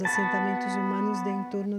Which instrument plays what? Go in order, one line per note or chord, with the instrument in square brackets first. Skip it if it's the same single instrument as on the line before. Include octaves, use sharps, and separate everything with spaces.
[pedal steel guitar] B3 F#4 A5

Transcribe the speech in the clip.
assentamentos humanos de entorno